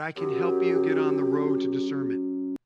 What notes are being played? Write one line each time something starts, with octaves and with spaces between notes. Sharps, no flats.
F#2 G4